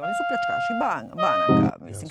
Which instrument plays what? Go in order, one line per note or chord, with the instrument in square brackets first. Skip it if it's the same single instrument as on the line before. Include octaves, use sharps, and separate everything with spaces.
[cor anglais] F5
D#5
[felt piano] F1 G#2 C3